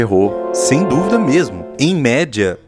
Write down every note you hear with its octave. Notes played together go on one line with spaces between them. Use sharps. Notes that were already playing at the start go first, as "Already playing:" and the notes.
F#3 A3 C4 F4 F#4 C5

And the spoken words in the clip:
errou. Sem dúvida mesmo. Em média,